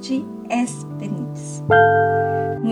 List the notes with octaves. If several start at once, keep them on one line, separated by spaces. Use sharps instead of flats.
G#2 A4 F5 G6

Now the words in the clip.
de Hesperides, no